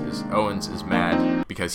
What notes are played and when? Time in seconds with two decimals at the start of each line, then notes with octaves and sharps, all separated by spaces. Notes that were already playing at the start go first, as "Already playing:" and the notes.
Already playing: C3 D#3 A#3 D4
0.11 G#3
0.31 D#2
0.51 G#3
0.71 D#2
0.92 F3 A#3 D4
1.12 F3 C4 D#4